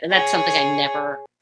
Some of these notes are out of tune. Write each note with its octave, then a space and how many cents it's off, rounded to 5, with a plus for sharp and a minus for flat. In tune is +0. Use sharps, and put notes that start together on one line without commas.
G#4 +0 C#5 +0